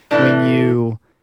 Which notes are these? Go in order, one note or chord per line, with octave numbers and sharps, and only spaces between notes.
A2 E3 A3 D4